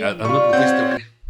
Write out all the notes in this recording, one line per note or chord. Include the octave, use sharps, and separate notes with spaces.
G3 F4 C#6
C4 C#5 F#5 G6